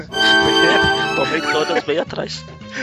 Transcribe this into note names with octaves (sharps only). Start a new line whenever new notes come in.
A3 E4 G4 G6
G6
G6
E6
D4 F#4 A4 F#6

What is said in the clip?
Como é que é? Tomei todas bem atrás.